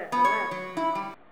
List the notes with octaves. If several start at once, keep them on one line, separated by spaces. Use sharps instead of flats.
B3
C#5
F#3
E4
G3